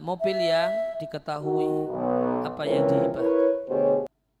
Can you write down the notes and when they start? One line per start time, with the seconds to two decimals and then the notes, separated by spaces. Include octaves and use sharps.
0.21 E5
1.42 D#3 F#4
1.88 B1
2.64 C#2 E3 F3 C4 A#4 C#5
3.17 E4 A#4 B4 C#5
3.69 D2 B2 G4 G#4 C5 C#5